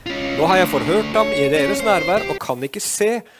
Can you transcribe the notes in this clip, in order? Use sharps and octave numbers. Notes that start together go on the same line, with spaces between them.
C#4 F4
A3 D4
C#5
C#4
C5
G4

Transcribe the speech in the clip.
Nå har jeg forhørt ham i deres nærvær og kan ikke se